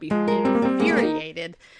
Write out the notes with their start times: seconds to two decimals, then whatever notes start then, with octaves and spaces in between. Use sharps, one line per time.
0.10 F3 G#3
0.28 A#4
0.45 G3 C4
0.55 A#3
0.62 G3 C4
0.80 G#3 A#3
0.91 A#3
0.97 A#4
1.03 D#4